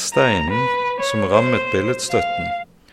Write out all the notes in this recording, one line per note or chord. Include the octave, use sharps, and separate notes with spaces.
A#5
B4
C#5
C5
F5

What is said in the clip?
steinen som rammet billedstøtten,